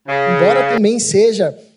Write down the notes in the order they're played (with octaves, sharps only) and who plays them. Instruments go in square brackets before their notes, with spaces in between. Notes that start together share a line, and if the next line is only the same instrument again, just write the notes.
[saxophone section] C#3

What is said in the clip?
Embora também seja